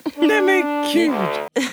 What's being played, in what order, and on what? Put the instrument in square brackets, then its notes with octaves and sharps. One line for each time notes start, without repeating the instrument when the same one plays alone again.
[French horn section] D4
D2